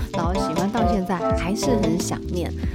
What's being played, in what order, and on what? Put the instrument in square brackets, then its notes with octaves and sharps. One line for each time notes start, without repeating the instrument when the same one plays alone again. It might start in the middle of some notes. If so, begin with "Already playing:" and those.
[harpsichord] G3
[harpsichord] G3 [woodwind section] A3 C4
[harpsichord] G3
[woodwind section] F3 [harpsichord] F#3
[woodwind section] A3 C4
[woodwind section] C#3 [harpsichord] G3
[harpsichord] A3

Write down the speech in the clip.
然后喜欢到现在还是很想念。